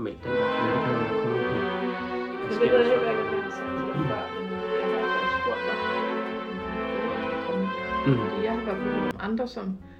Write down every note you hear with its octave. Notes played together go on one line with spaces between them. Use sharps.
D#3 A3 C4 B4
A4
F#3 B3 G4
F#4
D#3 A3 C4 G4
F#3 C4
A4
F#3 C4 A4
C5
F#3 A3 C4 B4
A4
E3 A3 C4
B4
F#3 A3 C4 C5
A4
D#3 G3 B3 G4